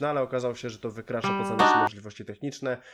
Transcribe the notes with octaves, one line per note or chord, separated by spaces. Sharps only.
G3
D4 D#4 F#4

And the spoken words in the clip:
no ale okazało się, że to wykracza poza nasze możliwości techniczne.